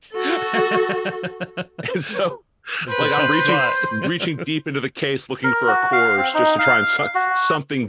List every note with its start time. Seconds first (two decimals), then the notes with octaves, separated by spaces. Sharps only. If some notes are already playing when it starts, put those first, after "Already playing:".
0.12 F#4 A4
2.89 B4 C5
5.44 A#4
5.67 F#4
5.93 F5
6.17 C4
6.34 D#4
6.59 F5
7.15 F#4